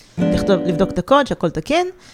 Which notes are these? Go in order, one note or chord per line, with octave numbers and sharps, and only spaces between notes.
F3 G#3 B3 D4